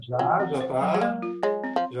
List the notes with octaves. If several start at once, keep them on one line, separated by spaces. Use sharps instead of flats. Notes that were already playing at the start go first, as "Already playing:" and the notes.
F#3 F4
C4
C5
F#3
G#3
A#3 A#4
F4
G#3 C#5
C4
F3